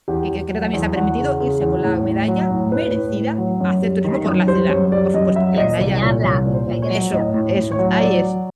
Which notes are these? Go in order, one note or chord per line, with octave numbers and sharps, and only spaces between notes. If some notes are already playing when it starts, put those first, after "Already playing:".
E2 G4
E2
F#3
E2
E2 F#4
C#3
C#3
E2
A2
A2
F#3
A2
A2 B4
A2
A2
F#3
F#2
G3
D#3
F#2
G3 C5
F#2 C#5
G3 D5
F#2 D#5
F#3 E5
A#2 D#5
C2 D5
A#2 C#5
C2 C#5
A#2
C5
A#2
C#5
F#3
A2 D#5
A2
A2
C#5
F#3
F#3 D5
F#3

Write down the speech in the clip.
que, creo que también está permitido, irse con la medalla merecida a hacer turismo por la ciudad, por supuesto. y enseñarla, que hay que enseñarla. Eso, eso, ahí es.